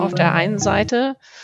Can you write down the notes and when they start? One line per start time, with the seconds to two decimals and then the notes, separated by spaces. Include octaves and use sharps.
0.13 D3 F3
0.37 D#5
0.57 F2 A#2